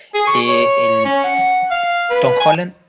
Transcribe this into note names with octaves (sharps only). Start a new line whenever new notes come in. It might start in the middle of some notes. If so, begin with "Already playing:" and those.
G#4
C#6
C#5
C#4
F#5
F5
B4
G#5